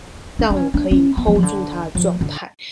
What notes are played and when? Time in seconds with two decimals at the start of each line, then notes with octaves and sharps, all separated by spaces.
0.39 D4
0.50 D4
0.57 C#4
0.74 D4
0.91 C#4
1.17 B3
1.27 F#3
1.35 F3
1.43 D3
1.95 F3
2.21 D3